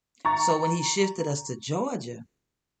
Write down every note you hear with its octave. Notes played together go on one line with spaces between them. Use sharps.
A#5 C#6 A6